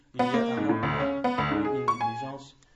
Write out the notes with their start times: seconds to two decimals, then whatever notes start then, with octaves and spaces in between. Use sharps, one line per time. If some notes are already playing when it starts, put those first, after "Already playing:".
0.19 B3
0.34 A#3
0.57 G#2
0.69 A2
0.83 D2
1.00 C#4
1.24 B3
1.38 D2
1.51 G#2
1.65 G#4
1.88 C#6
2.01 G#5